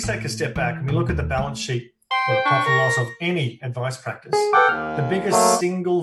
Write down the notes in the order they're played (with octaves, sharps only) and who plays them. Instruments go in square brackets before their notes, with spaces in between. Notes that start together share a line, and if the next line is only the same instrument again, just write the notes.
[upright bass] A2
E3
B2
D#2
A3
[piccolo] G5 [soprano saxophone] C6
[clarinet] C5
[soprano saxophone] D4 [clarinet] C#6
[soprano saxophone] A#4 [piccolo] A#6
[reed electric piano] G#4
[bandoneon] A4 F#5 G5 [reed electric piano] B4 D6
[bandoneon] D#2 [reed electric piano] F6
[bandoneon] F#3 A3 A#3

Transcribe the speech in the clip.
take a step back and we look at the balance sheet or the profit and loss of any advice practice, the biggest single